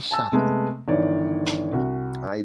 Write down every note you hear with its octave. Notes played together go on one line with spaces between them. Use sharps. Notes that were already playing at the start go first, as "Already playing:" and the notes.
G#5 A5 E6
C3 G#3 A3 B3
G1 D#3 E3 C#5 D5
C2 F#4